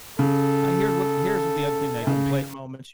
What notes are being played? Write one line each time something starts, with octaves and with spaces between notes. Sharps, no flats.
C#3 A4
C#3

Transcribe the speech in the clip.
Uh, here's what here's what the other thing You that can play. moments.